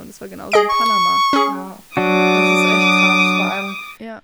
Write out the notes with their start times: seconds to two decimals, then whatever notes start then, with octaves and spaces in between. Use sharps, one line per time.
0.52 G#4 D#5 D7
0.70 C#6
1.33 C#4 G#4
1.97 F#3 D4 F#4 D6 D#6